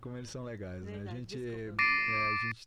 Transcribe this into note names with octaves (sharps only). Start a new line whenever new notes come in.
D6 A6 A#6 C7 D7 D#7